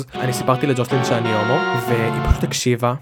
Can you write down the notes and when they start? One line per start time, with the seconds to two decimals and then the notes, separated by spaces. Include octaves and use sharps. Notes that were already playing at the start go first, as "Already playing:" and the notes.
0.15 A#2 G3 G#3 F#4
0.54 B3
0.91 D#3 F3 G#3 A3 C#4 F#4 G4
1.25 F#3 F4 A#4 F6
1.88 A2 C#3 E3 A3 F4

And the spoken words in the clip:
אני סיפרתי לג'וסלין שאני הומו, והיא פשוט הקשיבה.